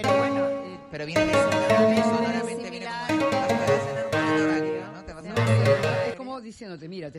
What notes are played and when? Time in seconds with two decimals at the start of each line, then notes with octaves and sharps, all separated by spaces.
0.04 C4
0.08 C#4
1.16 D#4
1.33 C#4
1.52 D#4
1.70 A3
1.97 A#3
3.09 D#4
3.20 C#4
3.32 C4
3.49 A#3
3.67 C#3
4.13 D#3
5.36 A#2
5.47 A2
5.65 C#3
5.83 D#3